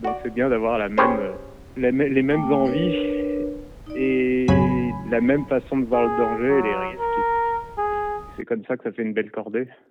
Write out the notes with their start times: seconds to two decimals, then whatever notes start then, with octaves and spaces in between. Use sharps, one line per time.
0.04 F#4 D5
0.98 C#4 G4 G#4 B4 C5
2.31 A3 A#3 G5 D6
2.65 D4 A#4 B4 C#5
3.86 D#4 D5
4.48 A1 F#2 C#3 F#3 G#5 B5
5.93 G#4
6.49 F#3
6.99 A#4
7.77 G#4